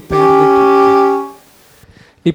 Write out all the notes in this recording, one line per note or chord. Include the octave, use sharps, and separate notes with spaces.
C#4 G4